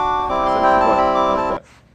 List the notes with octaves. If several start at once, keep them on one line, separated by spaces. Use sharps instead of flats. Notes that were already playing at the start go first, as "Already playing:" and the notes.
Already playing: D4 F#4 D6
G3 C4 E4 D6
C6
G5
A5
B5
D6
A5